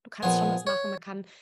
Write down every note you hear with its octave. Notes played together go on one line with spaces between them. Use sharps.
A#2 F3 B3 G#4
C#5